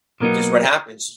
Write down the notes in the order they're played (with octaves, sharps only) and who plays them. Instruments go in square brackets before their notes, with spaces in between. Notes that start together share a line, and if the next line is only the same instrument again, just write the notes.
[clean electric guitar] B2 F#3 B3 D#4 [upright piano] A#3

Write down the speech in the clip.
guess what happens?